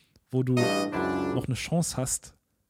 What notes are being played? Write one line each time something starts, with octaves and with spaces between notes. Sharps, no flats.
A1 G2 F4 F#4 D#5
C#2 F#2 D4 E4 C5